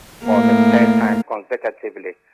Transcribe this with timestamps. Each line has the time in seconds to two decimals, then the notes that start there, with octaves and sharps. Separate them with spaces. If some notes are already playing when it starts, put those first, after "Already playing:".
0.25 A2 A#3